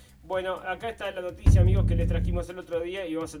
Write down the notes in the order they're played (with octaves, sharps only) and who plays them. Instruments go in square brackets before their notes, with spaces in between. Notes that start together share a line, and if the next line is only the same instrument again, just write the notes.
[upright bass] G#1 F2